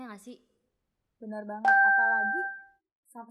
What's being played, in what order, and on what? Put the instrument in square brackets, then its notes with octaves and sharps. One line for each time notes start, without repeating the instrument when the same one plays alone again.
[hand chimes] G5 G6